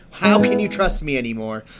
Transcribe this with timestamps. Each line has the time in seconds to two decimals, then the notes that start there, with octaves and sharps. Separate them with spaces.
0.24 G#3 C#4
0.40 B3 E4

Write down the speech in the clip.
How can you trust me anymore?